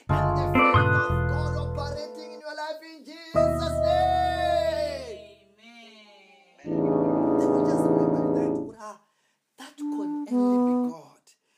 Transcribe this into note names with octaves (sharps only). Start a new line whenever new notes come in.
F#1 D3 G#3 A3 F4
C4 A4 B4 D5
G2 A#2 C#3 C6 D#6 F#6
E1
D#2 B2 E4 D#5 E5
A1 E2 C#3 D4 D#4
D4
B3